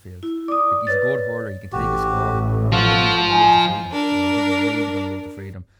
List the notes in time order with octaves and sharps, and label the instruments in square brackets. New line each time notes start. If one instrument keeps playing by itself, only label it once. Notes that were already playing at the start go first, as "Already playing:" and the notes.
[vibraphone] E4
[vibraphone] D5 [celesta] D6 D#6
[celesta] B4 C#5 A6
[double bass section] A1 A2 [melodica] F#4 G4
[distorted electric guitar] F3 [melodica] F#4 A4 F5
[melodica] D#4 G5 [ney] G#5
[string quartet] D4 A#4